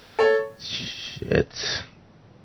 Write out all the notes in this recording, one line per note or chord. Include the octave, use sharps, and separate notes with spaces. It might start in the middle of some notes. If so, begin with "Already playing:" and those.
A4 C#5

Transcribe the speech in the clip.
شت